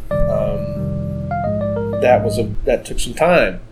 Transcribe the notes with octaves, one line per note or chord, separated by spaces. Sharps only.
G1 F2 C3 D#3 G3 D5
G1 F2 C3 D#3 G3
F5
A#1 G#2 F3 G#3 D#5
D5
A#4
D5
A#1 G#2 F3 G#3 D#5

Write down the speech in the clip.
um, that was a that took some time.